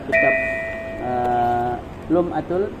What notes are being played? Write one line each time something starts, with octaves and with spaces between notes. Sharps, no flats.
E5 A#6 B6 D7 D#7